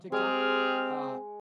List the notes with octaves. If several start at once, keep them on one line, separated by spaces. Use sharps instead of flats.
G#3 C4 G4 G#4 F6